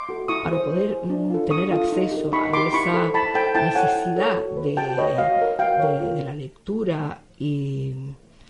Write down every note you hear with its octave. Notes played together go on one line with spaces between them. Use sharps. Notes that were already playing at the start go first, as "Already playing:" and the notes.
Already playing: C6 D6
F#4 A4
E4 C#6 D#6
G#4 C5
E4
G#4 C5
D4
F4 A4
D4 C#6 D#6
F4 A4
D#4
G4
A#4
D#4 B5 C#6
G4 A#4 C6 D6
E4 B5 C#6
A4 C5
E4 A5 B5
A4 C5 G5 A5
E4 G5 A5
A4 C#5 F#5 G#5
E4
A4 C#5
F#4
B4
F#4 G5 A5
B4 C#5 D#5
F#4 D#5 F5
A#4 C#5
F#4 F5 G5
A#4 C#5
F4